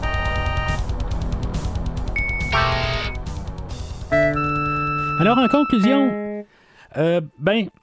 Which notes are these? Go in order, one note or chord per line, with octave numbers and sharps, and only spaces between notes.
D#5 G5 A#5
C#7
B2 G#3 A3 G4 A#4 C6
D3 E5
E6
G#3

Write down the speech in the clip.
Alors, en conclusion, euh, ben,